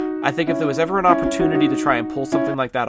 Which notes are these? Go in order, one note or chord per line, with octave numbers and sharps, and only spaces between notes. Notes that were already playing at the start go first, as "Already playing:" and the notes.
Already playing: D#4 F#4
C#4 E4
C#4 E4
C#4 E4
D#4 F#4
D#4 F#4
C#4 E4